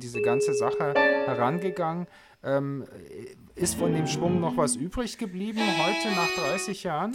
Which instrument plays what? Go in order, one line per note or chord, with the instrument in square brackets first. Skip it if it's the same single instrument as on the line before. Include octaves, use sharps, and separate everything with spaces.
[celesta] G#4 E7
[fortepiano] C#4 D5 A5
[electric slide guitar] E2 A2 D5 A#5
A3 B3 C#4 D#4 E4 A4
C#3 F#3 D#4 G4
D3 F#3 A#3
G2 F3 G#4
B3
[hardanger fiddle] E4 G#5
F#4 D#6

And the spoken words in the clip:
diese ganze Sache herangegangen. Ähm, ist von dem Schwung noch was übrig geblieben heute nach 30 Jahren?